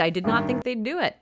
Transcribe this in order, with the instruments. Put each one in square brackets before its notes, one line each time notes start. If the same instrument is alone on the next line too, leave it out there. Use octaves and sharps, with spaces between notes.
[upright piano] A1 G2 D#3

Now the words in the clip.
I did not think they'd do it.